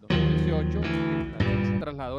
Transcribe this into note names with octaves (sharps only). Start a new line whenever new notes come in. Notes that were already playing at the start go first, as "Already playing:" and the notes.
D#2 D#3 F3 F#3
D2 E3
G2 A#2 G3